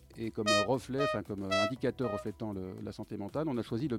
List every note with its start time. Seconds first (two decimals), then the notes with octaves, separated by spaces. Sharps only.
0.46 D#5
0.99 D#5
1.51 E5
2.03 D#5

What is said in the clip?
Et comme reflet, enfin comme euh, indicateur reflétant la santé mentale, on a choisi le